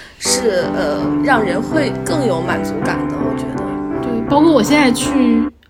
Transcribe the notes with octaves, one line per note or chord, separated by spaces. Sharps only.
E2 E3 G3
E2 D3 G3
E1 D2 D3
E1 E2 D3 G3 C4
C2 C3 E3 G3
C2 C3 G3
G2 G3 E4
E1 D2 D3 C4
D2 C3 A3 C4
D2 D3 G3 D4
D2 C3 G3 E4
G1 G2 D3
E1 E2 D3 C4
D2 D3 C4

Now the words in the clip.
是呃，让人会更有满足感的。我觉得，对，包括我现在去